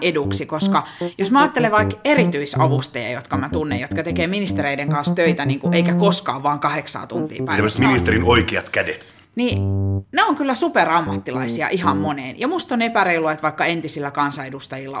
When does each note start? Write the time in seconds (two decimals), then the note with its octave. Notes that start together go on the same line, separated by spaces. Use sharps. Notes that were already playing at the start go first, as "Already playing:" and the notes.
0.24 G2
0.62 G3
1.01 F3
1.21 G3
1.40 F3
1.59 D#3
1.78 G2
2.17 F3
2.56 C3
3.33 G2
3.52 F2
3.71 G2
3.91 G2
4.10 F2
4.49 G2
4.88 D#3
5.07 F3
5.26 F3
5.45 C3
5.65 F3
7.14 F3
7.19 D#3
7.39 C3
7.58 G2
7.77 G2
7.97 F2
9.51 G2
11.06 G2
11.34 C3
11.44 A#2
11.84 G2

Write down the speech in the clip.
eduksi, koska jos mä ajattelen vaikka erityisavustajia, jotka mä tunnen, jotka tekee ministereiden kanssa töitä, niin kuin, eikä koskaan vaan kahdeksaa tuntia päivässä. ministerin oikeat kädet. Niin ne on kyllä superammattilaisia ihan moneen. Ja musta on epäreilua, että vaikka entisillä kansanedustajilla